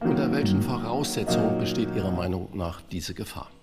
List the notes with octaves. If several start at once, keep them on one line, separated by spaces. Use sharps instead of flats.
D#3 F#3 A#3
A#2 F#3 A#3 D#4